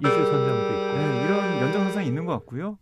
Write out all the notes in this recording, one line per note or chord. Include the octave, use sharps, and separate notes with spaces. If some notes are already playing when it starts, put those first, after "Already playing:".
G3 G#4 A#4 E6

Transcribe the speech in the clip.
이슈 선점도 있고. 네, 이런 연장선상이 있는 것 같고요.